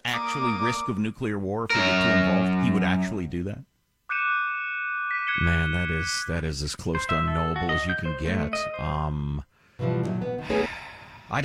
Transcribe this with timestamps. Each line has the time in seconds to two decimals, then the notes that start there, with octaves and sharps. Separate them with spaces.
0.14 A#3 D5 D6 D#6
1.70 F#2 A#4
4.09 D6 F#6 G6 C#7 D#7 E7
5.11 B6 D#7
5.27 F#6 G#6 C#7 E7 G7
6.95 C5
7.09 E5
7.28 A4
7.56 F#4
7.69 D#5
7.90 G6
8.05 C5
8.25 A3
8.53 D#5
8.74 C5
9.79 B2 D3 E3 F3 G3
10.03 A#2 D3 D#3 F#3
10.22 B3
10.38 D#3
10.50 A3 B3 D#4 G#4 C#5 G#5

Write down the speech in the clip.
actually risk of nuclear war if we get too involved? He would actually do that. Man, that is that is as close to unknowable as you can get. Um, I'd